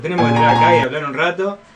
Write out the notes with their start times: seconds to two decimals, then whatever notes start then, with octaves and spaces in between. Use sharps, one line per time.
0.18 A#2 G#5
0.36 A#5
0.49 G#5
0.55 A#5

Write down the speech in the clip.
tenemos que tener acá y hablar un rato.